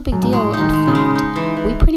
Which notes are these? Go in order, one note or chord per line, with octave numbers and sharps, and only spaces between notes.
F#2
G#2
A2 G#3
D#4
D#3
G#3
C#3
G#3
D#4
E3
E3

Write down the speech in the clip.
big deal. In fact, we pretty